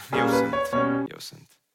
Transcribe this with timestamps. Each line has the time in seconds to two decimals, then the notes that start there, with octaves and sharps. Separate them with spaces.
0.12 A#2 G3 A#3 C#4 G#4
0.33 B4
0.53 C#5
0.72 B2 G3 C#4 C#5